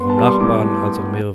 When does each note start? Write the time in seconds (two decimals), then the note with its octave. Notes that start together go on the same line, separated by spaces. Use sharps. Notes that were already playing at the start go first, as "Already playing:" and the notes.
Already playing: B3 C6
0.10 A5
0.17 G3
0.25 C6
0.40 A2 D6